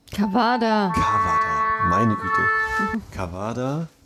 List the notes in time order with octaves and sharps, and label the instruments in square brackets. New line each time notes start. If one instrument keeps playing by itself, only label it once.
[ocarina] A5
[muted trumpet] A3 [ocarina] C#6
[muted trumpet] A4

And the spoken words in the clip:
Kawada. Kawada, meine Güte. Kawada,